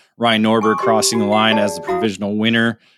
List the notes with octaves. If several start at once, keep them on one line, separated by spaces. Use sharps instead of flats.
G#5 C#6 D#6
G4 D#5 C6
D4 F#4
F#5
G#4 D5 D#5 A5
E4 F#4 F5 A#5 D#6